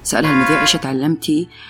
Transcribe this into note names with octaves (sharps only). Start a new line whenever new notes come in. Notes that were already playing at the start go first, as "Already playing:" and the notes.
F4 B4 C#5 F5